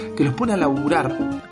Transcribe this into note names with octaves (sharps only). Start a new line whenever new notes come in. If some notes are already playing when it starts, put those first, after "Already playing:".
Already playing: A3
C#4
D4
F#4
E4
C#4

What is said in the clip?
que los pone a laburar